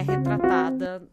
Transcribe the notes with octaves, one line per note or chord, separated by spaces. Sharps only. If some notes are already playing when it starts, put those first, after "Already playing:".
Already playing: C#3
F#4
C4
F4
F4
C4 F#4